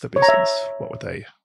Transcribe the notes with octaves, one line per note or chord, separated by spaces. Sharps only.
C#5
A#5
E5